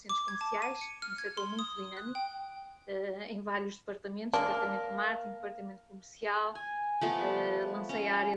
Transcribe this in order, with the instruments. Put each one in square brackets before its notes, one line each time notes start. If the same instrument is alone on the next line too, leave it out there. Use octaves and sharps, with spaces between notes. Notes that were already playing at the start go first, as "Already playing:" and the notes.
[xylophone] D6
G#6
A5
D#7
C#7
F6
G#6
C6
D#6
F#6
G5
[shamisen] G#3 D4 [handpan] A#4 [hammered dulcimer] F5
[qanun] G#5
F3 A3 B3
C#4